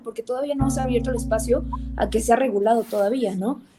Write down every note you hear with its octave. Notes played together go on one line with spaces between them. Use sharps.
A#1 C#3 A#3 C4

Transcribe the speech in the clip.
porque todavía no se ha abierto el espacio a que sea regulado todavía, ¿no?